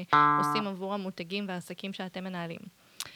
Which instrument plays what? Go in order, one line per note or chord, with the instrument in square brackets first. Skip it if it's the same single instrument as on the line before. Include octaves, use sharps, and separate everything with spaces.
[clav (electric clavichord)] D3